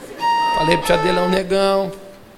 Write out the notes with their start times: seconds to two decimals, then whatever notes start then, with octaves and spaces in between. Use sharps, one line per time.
0.19 A#5
0.82 A4